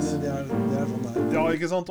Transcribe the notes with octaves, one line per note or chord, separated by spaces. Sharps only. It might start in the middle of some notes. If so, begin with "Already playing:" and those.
Already playing: F2 D3 A3 D4 F4
A2 G3 A#3
A#2 A3 D4 F4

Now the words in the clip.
det, er, det er sånn det er. Ja, ikke sant?